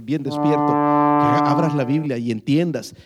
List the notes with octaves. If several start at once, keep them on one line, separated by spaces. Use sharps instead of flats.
D3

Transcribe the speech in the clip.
bien despierto, que abras la Biblia y entiendas.